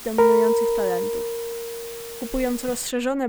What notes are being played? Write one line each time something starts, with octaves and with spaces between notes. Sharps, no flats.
A#4 B5